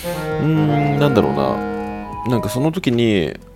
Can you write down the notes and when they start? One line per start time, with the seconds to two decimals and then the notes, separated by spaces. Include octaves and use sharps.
0.03 F3
0.13 D#3 A#4
0.40 A#4
0.53 G#2
0.65 A#2 F5
0.75 G#2
0.94 A#4
1.22 G#5
1.49 A#4
1.76 G#5
2.03 B5
2.31 D#5